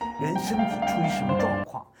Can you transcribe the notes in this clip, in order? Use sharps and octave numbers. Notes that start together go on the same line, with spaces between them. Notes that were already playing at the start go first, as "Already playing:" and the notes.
A#3 A#5
C3
G3 G5
G5
D2
F5
D4
F5
G3 G5
A#3 F5
G2
C5
D4 D5